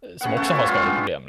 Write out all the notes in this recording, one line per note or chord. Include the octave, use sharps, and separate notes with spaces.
C#3 B3 F#5
C#3 A3 A4
F4 B4 C#5 D5
G3 F4 C6
G#3 B3 D4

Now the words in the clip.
Som också har skadeproblem.